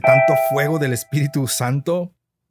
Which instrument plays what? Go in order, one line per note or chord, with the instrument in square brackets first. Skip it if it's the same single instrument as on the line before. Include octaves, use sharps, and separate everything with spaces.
[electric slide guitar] E5 G5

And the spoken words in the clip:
tanto fuego del Espíritu Santo.